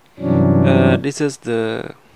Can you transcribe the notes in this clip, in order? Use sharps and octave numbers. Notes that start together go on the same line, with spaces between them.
G2 C3 E3 F#3 C#4 D4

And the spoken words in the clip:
uh, this is the